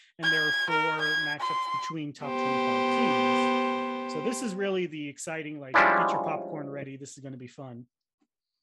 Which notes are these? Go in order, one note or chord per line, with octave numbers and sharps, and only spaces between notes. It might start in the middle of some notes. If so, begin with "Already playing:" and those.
G#6
A#4
G#6
C6
B3 G4 C5
F3 G3 G#3 C#4 D4 E4